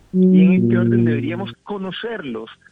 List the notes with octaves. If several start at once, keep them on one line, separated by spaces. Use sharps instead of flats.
F#3
A#2